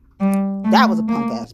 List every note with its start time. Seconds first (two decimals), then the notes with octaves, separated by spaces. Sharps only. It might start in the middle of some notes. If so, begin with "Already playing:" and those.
0.20 G3
0.64 A3
1.09 A#3